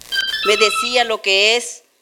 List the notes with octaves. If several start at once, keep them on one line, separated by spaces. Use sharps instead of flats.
G6
G6
A6
E6
E6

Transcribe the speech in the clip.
Me decía lo que es